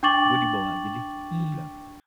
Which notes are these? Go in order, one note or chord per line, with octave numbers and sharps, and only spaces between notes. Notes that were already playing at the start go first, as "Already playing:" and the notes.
D4 G5 C#6 D6 A6 F#7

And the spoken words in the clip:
gue di bawah aja deh. Gue Hmm. bilang,